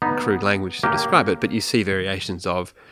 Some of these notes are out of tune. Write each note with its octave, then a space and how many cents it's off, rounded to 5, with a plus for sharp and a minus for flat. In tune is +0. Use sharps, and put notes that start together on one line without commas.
B3 -10 D#4 +0
A#3 -10 C#4 +10 G4 -30